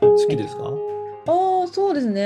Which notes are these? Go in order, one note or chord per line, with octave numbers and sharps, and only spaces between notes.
G#4